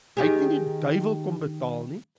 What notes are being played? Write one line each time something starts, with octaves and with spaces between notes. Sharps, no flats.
D#3 G4 G#4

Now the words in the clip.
Hy het nie die duiwel kom betaal nie.